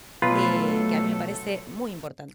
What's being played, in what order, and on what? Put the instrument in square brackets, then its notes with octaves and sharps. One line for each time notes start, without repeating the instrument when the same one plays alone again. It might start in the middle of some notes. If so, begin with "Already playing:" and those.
[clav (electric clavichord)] B1 F4 B4 [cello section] F#3 A3 A4